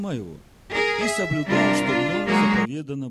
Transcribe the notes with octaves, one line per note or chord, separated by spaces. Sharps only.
G#4 A#4
E5
C3 G3 D4 F4 A#4
D4 F4
F#3 G#3 A#3 F#4 G#4 A#4